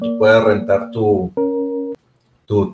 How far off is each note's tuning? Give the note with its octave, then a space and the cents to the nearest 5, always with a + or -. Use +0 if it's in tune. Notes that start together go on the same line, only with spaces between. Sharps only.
A#3 +0 D5 -30
C#4 +0 A#4 +15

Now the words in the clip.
tú puedes rentar tu, tu